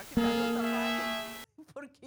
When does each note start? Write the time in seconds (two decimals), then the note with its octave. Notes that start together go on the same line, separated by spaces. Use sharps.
0.17 A#3 G#4 A4 F5
0.60 A3 G#4 E5